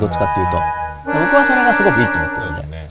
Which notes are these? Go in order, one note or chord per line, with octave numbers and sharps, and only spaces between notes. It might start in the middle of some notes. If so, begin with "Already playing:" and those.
B4 D#5 G#5
C#4 D4 A#4 F#6